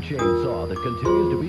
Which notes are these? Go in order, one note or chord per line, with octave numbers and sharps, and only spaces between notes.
D4 F4 A#4 D#6
D6
F4 G#4 C5 C6